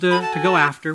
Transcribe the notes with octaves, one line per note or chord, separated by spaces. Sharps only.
F#4 A4 B5
A5
G#5
A5